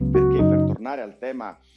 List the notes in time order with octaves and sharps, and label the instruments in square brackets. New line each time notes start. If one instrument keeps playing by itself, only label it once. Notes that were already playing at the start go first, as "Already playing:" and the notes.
Already playing: [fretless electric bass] C#2 C#3 F#3 B3
[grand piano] F#4
[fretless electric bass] F#2 C#3 F#3 [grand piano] D#4